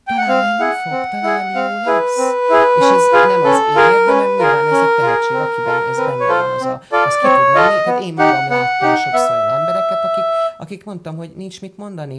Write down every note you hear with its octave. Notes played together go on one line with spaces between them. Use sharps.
G5
F#5
C4 F5
E4 G#4 F#5
C4
E4 G#4
C4 F5
E4 G#4 B4
C4
E4 G#4
C#4
F4 G#4
C#4 A4
F4 G#4 A#4
C#4 B4
F4 G#4 A#4
C#4
F4 G#4
C4
F4 A4
C4 B4
C#5
F4 A4 C5
C4
F4 A4 D5
C4 C#5
F4 A4 D#5
B3
D#4 G4 F#5
B3 F#5
D#4 G4
B3 E5